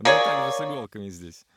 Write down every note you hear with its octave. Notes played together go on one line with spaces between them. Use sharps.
A#3 G#4 C#5 D5